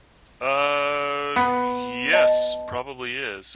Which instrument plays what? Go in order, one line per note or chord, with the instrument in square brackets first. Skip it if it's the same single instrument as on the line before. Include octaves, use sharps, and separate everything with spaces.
[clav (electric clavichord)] B3
[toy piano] D#5 A5